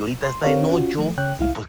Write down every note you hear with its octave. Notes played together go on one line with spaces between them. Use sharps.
C6
C4 D4 G4 A#4 C#5 F5
C#4 F4 F#4
F3 A3
C#3 C#5 G5 F#6
C2 E4 F5